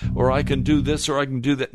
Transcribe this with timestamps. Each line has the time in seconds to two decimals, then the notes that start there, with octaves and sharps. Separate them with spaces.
0.02 D1 B1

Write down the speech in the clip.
or I can do this, or I can do that.